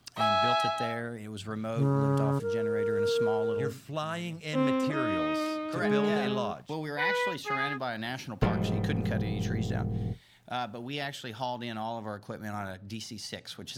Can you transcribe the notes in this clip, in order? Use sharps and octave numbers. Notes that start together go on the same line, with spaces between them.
E5 G#5
C#3
A#4
C4
D#4
G#3
B4
G#4
E1 G#2 F3 G3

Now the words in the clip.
and built it there. It was remote. Lived off a generator in a small little. You're flying in materials Correct, to build yeah. a lodge. Well, we were actually surrounded by a national park, so you couldn't cut any trees down. Uh, but we actually hauled in all of our equipment on a DC 6, which